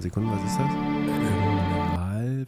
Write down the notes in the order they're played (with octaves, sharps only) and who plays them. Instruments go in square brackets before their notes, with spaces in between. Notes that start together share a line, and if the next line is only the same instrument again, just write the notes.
[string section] F2 D3 F#3 A3 D4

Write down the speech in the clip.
Sekunden, was ist das? Irgendein Mineral.